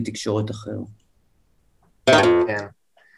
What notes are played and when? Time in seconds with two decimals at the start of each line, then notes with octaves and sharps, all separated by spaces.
2.07 C3
2.13 D#3
2.18 G2
2.23 F2